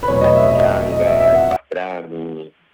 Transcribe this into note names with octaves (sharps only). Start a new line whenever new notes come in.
B4
E2 B2 F#3 A3 C#5
D#5
E5
D#5
D#5
E5
E5
F#5